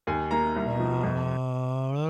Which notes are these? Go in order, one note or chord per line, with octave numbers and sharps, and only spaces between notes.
D#2 G#5
A#3 A#5
C2
F3
F2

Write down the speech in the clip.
Pa...